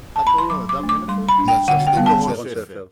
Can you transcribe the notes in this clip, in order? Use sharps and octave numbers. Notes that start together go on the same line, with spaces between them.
A5
B5
C6
F#3 D6
D6
A3 D4
D6
G3 C6
B5
D4
G5
D3 F#5
G5
G3 B3
A5